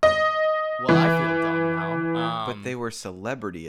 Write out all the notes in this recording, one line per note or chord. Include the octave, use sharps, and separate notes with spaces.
D#5
E3